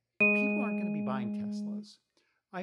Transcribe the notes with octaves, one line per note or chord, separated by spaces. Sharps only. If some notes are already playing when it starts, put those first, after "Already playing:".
G#3 D#7